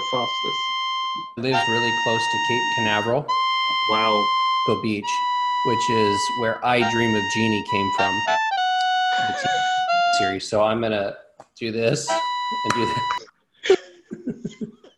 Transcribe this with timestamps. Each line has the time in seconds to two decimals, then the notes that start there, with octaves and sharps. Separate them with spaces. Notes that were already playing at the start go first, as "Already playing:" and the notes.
Already playing: C6
1.54 F5 G5 A#5
3.30 C6
5.05 B5
6.81 F5 G5 A#5
7.69 B5
7.98 F5 G5 A#5
8.27 E5 F#5 A5
8.51 G5
8.57 F#5
9.44 F#5
9.89 F5
12.09 E5 G5 B5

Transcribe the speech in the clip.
fastest. I live really close to Cape Canaveral. Wow. Cocoa Beach, which is where I Dream of Jeannie came from. series. So I'm gonna do this and do that.